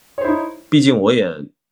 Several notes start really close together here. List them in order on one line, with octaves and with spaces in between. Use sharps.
C#5 C5 E4 D#4